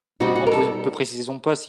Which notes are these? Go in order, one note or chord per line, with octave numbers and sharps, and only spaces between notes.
B2 G3 C4 D#4 F#4
F#4
A#4
A4